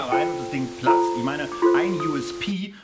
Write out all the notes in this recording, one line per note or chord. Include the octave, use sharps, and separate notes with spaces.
F4 A4 C5 G5
F4 A4 C5 A#5
D6
F4 A4 C5 C6
D#6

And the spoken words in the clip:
genau. rein und das Ding platzt. Ich meine, ein USP